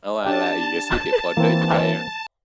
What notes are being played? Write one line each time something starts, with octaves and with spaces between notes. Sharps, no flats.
D4 G4 G5 A5
E3 A#3 C4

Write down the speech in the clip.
Oh alah, iya sih di pondok juga ya.